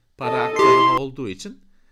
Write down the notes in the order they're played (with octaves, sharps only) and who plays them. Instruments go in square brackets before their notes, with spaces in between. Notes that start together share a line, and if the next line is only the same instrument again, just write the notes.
[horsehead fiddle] A4 D#5
[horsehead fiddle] E4 [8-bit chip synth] G4 C7 [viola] C6